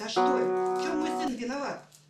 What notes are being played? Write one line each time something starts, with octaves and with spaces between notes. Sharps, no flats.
F#3 B3